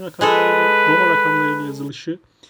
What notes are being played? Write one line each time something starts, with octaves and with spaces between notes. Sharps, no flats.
G#3 G#4 A4 B4